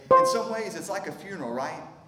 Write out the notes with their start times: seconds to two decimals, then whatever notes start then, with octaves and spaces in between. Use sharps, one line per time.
0.11 C5